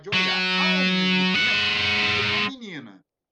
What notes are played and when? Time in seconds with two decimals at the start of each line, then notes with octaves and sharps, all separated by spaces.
0.14 F#3
1.34 G#3 F#5